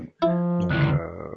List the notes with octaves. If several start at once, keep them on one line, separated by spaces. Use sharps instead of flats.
F3 E4
C#2 D3 E3